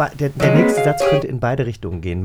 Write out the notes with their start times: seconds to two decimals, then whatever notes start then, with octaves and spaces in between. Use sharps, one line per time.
0.40 D#3 F3 F#3 G#3
0.54 A#3 C4 B4
0.78 F5
1.00 G4 G#4 C#5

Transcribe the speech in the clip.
der, der nächste Satz könnte in beide Richtungen gehen.